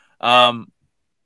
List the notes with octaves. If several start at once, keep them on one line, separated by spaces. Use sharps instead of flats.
D#5